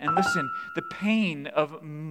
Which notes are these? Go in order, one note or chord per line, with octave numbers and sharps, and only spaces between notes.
E6
G5
F6